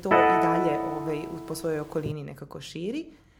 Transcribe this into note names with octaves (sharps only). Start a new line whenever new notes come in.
E4 A4 D#5 F#5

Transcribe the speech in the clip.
to i dalje ovaj, po svojoj okolini nekako širi.